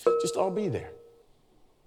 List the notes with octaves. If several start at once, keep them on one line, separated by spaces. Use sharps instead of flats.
A#4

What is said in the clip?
just I'll be there.